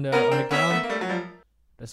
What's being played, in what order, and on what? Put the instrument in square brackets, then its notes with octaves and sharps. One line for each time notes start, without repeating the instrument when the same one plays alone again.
[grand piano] B3 C#4 [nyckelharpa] A#4
[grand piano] C4 D4
[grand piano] B3 C#4 [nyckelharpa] E5
[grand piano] A3 B3
A#3
G3 A3
F#3
F3 G3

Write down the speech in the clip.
the on the gown. That's